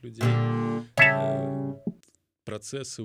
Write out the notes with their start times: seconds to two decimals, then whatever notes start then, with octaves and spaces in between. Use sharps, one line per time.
0.21 A#2 D3 G3
0.97 C#3 G3 C#5 E5 A5